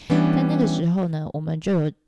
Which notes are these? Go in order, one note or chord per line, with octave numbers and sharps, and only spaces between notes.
E3 G3 B3 C#4 D4 E4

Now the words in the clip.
在那个时候呢，我们就有。